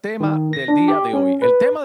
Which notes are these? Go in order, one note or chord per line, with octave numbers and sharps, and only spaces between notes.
D#3
A#6
D4
G4
C#4
B4